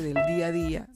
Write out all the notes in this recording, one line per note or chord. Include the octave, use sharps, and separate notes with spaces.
E5